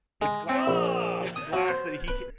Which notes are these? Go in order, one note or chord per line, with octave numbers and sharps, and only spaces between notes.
G#3
C4
A#1
D#6
F#3
C5
B4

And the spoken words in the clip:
Yeah. It's glass. Duh! It's glass that he.